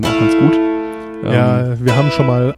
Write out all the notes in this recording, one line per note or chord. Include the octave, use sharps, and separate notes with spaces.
A3 E4 F5
E4 B4 E5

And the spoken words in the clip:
den auch ganz gut. Ähm, ja, wir haben schon mal